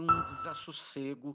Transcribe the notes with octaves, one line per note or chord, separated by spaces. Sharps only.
E6